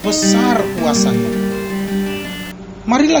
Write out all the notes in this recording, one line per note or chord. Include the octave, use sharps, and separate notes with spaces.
D#4
G3
C3
C3
A#3
G3
A#3
G3
C5
G3
G3
D4
D4